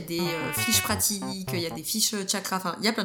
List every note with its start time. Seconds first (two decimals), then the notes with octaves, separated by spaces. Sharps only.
0.19 F#3
0.25 D#3 D4
0.41 C3
0.57 A2 F#4
0.74 G2
0.90 F#2
1.22 C3
1.47 C3
1.55 A#2
1.71 A#2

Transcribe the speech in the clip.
des euh, fiches pratiques, il y a des fiches chakra, enfin il y a plein